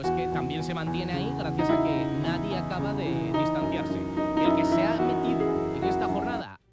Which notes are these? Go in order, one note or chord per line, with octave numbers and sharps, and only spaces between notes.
E2 F#4
E2
E2
E2
C#3
E2
D#4
C#3 E4
C#3
E2
E2
C#3
E3
E3 D#4
F#2
F#2
F#2 D#4
D#4
F#2 E4
E3 E4
E3 F#4
E3
G#4
F#2
F#2 F#4
F#2